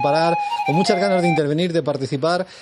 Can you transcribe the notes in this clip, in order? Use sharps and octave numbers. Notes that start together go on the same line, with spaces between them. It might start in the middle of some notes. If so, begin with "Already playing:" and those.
Already playing: G#5
A#5
G#5
G5
G#5
F5
G5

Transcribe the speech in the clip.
parar, con muchas ganas de intervenir, de participar.